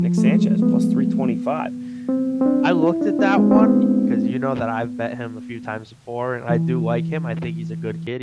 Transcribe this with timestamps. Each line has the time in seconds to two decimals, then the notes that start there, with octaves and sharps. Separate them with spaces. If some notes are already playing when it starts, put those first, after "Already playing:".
Already playing: F3
0.18 A3
0.26 G#3
0.62 B3
2.09 C4
2.41 C4
2.46 D4
2.82 E4
3.01 D4
3.19 C4
3.37 G#3
3.51 C4
3.55 B3
6.49 E3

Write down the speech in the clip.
Nick Sanchez plus 325. I looked at that one because you know that I've bet him a few times before, and I do like him. I think he's a good kid.